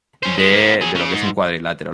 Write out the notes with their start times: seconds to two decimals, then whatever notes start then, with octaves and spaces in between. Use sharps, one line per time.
0.23 C#4 C5
0.38 G#3
0.51 A#3 B3
0.81 F#3 G#4
0.95 C#3
1.14 G#2